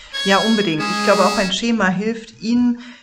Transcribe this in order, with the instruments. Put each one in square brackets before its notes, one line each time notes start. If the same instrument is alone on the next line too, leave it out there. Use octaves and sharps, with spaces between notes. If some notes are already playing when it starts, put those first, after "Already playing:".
[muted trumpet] C#5 [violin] G#6
[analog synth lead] G#3 [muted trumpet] C#4 [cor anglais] G#4 [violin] E7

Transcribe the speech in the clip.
Ja, unbedingt. Ich glaube, auch ein Schema hilft Ihnen,